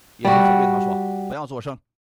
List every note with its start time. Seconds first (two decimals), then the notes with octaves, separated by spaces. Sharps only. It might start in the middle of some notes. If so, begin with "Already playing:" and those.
0.25 G3 F#4